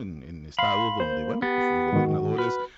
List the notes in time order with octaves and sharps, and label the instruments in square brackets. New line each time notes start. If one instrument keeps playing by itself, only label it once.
[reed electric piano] F5 [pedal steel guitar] B5 C6
[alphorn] A#3 [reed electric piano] C5 G6
[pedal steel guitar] B3 [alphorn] G4 [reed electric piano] A6
[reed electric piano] G#2 D#3 [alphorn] F#4
[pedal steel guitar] B4 [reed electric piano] F6